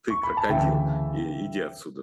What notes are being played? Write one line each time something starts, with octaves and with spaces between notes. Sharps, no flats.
C#6
B5
A5
D2 C#3 E3 E5 G5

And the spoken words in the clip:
Ты крокодил, и иди отсюда.